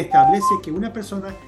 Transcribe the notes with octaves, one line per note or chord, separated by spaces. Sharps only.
G5
C6